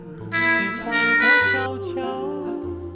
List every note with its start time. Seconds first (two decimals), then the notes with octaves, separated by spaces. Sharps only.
0.33 E4
0.92 A#4
1.20 B4